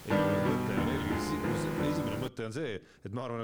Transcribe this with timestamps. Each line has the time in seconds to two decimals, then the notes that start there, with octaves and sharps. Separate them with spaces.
0.10 G2 D#3 G3 B3 D4
0.43 B1 B2 G3
0.77 F1 D#2 D3
1.10 D2 D3 F3 G#3
1.44 G#1 G#2 F3 B3
1.77 F2 D3 G3 B3 D4
2.12 D#3 G3